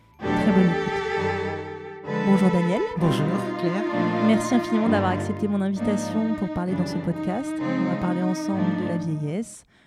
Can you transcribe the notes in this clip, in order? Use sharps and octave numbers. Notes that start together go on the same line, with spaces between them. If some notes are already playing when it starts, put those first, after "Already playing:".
E2 B2 F#3 A3 D4 G4 A4
F#2 D#3 G3
D3 F3 G#3 A4 B4
B2 G3 C4 D#4 F4
A#2 F3 A3 D4
G2 D3 G3 A#3 D4
G#2 F3 A#3 D4 D#4
F#2 C#3 E3 G3 D4
D#4
C#3 F3 G#3 C4
G#2 F3 A3 D4